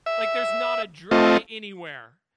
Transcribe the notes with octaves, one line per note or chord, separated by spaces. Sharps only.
E5
A3 C4 F4 D#5